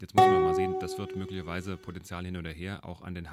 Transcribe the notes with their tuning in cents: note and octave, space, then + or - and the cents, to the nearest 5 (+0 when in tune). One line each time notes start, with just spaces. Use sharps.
F#4 +30